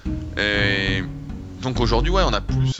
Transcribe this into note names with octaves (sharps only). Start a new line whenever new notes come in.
E1 D#4
F#2 A2
D3 C#4
F#2
F#1
C3